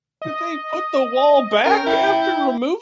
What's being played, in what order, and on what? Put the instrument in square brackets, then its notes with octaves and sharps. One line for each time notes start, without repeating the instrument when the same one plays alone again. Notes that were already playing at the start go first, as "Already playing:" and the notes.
[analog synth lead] D#5
[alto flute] C#4 [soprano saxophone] A#4 [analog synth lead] G5
[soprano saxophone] E4 [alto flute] G5 [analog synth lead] G6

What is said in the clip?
Did they put the wall back after removing